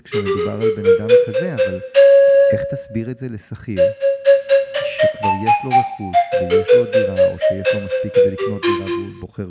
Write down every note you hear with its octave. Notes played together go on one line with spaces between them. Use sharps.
G#4
G4
G#4
A4
A#4
B4
C5
C5
C#5
C#5
C#5
C#5
C#5
D5
D#5
A5
G#5
G5
F5
C5
A4
B4
C5
C#5
D#5
C5
C5
B4
G4
F4
F4